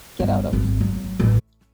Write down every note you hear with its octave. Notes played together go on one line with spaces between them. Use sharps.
G1
G#1
F#3
A1